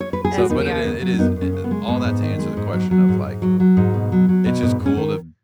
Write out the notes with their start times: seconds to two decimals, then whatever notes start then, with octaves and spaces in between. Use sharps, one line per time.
0.00 C#5
0.13 B4
0.25 G#4
0.38 F#4
0.49 D#2 B3 D#4
0.67 D#2 C#4
0.85 C#3 B3
1.02 F#3
1.13 C#4
1.19 F#2 B3 D#4
1.36 F#2
1.42 C#4
1.53 C#3
1.64 B3
1.71 G#3
1.88 G#2 B3
2.04 G#2
2.22 D#3
2.39 G#3
2.57 G#2
2.73 F#3
2.91 F#3
3.09 G#2
3.26 G#2
3.42 F#3
3.60 F#3
3.77 G#2
3.94 B2
4.12 F#3
4.29 F#3
4.46 B2
4.63 G#2 B3
4.80 G#2
4.86 C#4
4.97 D#3